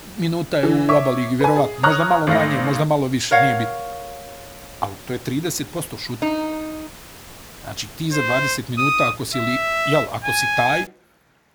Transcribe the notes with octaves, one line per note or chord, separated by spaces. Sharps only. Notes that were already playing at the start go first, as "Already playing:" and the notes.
E3
C#5 E5 C#6 D6
B4 G#5
G#4
C#5 A#5 C#6 D#6 F6 F#6
G#1 A3 F5 A#6
A#4 C#5 F5 F#5
D#4
C5
D#6
E5
G#5